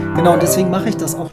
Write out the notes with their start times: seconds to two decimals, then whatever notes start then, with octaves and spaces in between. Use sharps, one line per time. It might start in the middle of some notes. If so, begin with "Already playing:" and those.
Already playing: G2 E3
0.15 D#3 B4
0.25 C5
0.32 C#5
0.40 D5
0.47 C3 D#5
0.79 E3